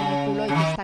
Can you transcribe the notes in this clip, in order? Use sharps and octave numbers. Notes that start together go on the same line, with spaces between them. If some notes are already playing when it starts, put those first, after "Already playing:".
Already playing: C#3
C#3
D#3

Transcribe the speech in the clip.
en el culo y que está